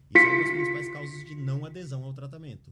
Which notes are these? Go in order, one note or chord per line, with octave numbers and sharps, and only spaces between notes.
F4 B6 C#7